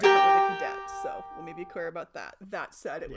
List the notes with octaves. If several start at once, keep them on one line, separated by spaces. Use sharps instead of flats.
G4 A#4 G5